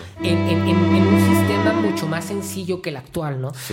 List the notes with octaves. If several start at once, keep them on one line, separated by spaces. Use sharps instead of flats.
G2 E4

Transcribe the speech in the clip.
en, un sistema mucho más sencillo que el actual, ¿no?